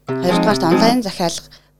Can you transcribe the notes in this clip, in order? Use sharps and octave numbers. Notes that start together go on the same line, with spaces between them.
C3
F3 G#3 C4 D#4
C3
F3 G#3 C4 D#4